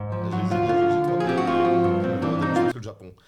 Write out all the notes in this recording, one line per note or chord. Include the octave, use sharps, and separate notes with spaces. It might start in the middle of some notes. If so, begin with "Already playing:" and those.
Already playing: G#2
F3
F#3 F#4
D2 F4
D3 F4
D3
F3
G#4
C4 G4
F#4
G#2 F4
F3
G2
C4
E3 D4
C4 D#4
F4